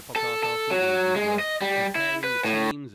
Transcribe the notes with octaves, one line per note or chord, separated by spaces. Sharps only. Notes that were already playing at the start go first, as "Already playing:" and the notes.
A4
A4
F#3
G#3
D#5
G3
E4
B4
A2